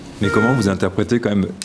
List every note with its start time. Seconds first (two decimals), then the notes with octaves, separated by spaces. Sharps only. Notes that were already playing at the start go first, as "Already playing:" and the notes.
Already playing: C#3 F3
0.23 C3 D#3 A#4
0.37 A#2 C#3
0.50 C3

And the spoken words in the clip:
Mais comment vous interprétez quand même